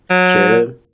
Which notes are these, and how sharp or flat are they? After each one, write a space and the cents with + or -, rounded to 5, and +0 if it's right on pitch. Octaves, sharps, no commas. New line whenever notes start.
F#3 -25